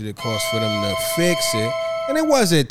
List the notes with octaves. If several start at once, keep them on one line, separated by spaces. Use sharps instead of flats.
E5 C6 C#7